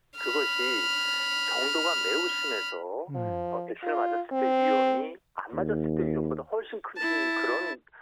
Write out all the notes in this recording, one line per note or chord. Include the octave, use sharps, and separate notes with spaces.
B5 F6
F3
F4
C4
D#2
E4 A5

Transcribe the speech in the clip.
그것이 정도가 매우 심해서 음. 어, 백신을 맞았을 때 위험이 안 맞았을 때 위험보다 훨씬 큰 그런